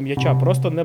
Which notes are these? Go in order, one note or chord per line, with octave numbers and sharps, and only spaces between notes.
C3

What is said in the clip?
м'яча, просто не